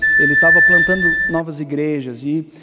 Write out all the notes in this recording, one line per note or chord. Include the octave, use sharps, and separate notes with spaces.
A6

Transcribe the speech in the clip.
ele estava plantando novas igrejas e,